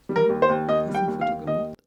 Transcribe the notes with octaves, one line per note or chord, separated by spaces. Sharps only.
G3
A#4
D#2
C5
D#2
D#2 D#5
G3
G5
D#2
F5
D#2
D#2 D#5